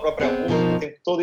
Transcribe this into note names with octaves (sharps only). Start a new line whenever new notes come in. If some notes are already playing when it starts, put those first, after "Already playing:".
B3 C4 G#4
B2 F3 D#4 A#4